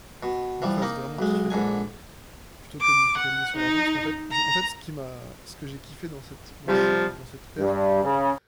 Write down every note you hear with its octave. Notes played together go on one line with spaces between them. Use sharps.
B2
E3 F3 G3
A#3 D#4
B1 G#3
A#1 G#2 D3 G#5
D6
F#5
D#4
A#5
C3 F3 G3
G2
C#3